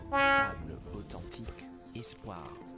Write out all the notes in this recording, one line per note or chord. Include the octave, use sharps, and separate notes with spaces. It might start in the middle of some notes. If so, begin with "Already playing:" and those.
C#4